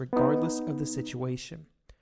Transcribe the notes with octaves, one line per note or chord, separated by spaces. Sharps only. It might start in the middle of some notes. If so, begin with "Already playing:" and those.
B3 D#4